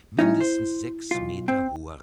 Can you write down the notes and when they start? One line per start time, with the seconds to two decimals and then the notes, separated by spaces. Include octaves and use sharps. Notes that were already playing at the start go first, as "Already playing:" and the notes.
0.19 A2 C#4 D#4 E4
0.40 C5
1.11 B1 F4
1.48 C4 G5